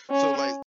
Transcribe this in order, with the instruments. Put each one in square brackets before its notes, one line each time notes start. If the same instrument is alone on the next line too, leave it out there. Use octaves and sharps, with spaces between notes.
[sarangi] C#4